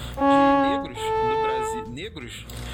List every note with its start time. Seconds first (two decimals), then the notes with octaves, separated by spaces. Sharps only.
0.20 C#4
0.99 A4